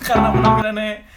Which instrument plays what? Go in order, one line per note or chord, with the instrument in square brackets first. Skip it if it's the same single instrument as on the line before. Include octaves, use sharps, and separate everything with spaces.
[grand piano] C#2 [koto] A3
[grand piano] B2
[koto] A3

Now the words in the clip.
karena penampilannya